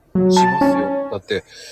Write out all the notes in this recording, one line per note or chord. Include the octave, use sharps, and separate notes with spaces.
F#3
A5
C#4